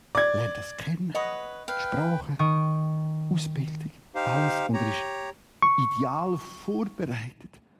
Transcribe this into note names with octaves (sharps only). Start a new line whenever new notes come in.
D5 G#6
B4 C#5 D#5 F#5
B4 F5 G5
D#3 G5 C#6 D#6
D#4 G4 C5 F5
G4 C#5 A#5
C#6